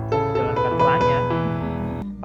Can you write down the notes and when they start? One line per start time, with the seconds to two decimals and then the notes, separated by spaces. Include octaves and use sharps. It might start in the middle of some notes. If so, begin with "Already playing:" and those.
Already playing: A1 E3
0.12 C#3 A4
0.35 A4
0.42 E1
0.56 B4
0.71 E3
0.79 B4
1.01 E1 B4
1.30 E3
1.61 E1